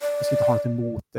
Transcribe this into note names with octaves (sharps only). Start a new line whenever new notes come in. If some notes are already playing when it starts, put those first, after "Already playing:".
D5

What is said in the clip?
jag skulle inte ha något emot det.